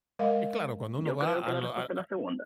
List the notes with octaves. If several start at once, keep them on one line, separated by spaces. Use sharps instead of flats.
G#3 A#4 D#5 F5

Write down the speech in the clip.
Y claro, cuando uno va a, la, segunda.